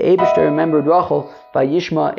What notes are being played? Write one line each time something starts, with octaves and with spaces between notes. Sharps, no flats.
D#5 E5 F#5 B5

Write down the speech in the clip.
Abishter remembered Rachel by Yishma